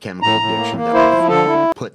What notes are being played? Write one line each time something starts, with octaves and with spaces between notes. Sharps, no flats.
A2 A#5
A2
A#3
A#3
E4 C5
F3
D3 A4
E4